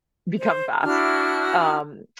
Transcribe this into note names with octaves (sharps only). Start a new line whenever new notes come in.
C5
D4 E4 F#4 F6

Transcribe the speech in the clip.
become fast. Um,